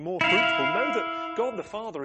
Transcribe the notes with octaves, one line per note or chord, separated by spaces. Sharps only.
E4 F5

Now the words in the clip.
more fruitful, know that God the Father